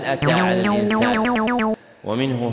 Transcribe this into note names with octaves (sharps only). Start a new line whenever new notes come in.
D3
E3
F#3
G#3
A3
B3
A3
B3
A3
B3
A3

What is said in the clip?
أتى على الإنسان؟ ومنه